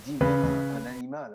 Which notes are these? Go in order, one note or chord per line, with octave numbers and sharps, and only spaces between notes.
C#3 B4
C#3